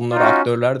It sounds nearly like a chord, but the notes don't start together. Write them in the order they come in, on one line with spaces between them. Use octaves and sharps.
F4 D#4 F#4 C#4